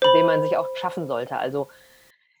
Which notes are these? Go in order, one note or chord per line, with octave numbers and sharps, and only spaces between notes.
C5 B5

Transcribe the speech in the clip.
Und den man sich auch schaffen sollte. Also